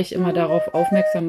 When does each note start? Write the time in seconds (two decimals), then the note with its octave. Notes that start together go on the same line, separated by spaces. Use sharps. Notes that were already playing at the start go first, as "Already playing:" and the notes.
0.15 F#4
0.31 F#4
0.47 D#5
0.73 G5
0.91 D#5